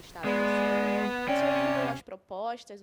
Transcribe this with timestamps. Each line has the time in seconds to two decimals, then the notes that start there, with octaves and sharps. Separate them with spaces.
0.25 G#3 B3 D5
1.28 C3 C#4 D5 G5